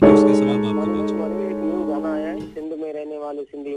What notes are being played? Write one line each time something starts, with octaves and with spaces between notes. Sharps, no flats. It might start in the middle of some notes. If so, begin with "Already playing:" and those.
G#3 D#4 G4 A4 C#5